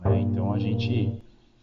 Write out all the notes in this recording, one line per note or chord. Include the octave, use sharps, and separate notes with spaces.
G2 A#2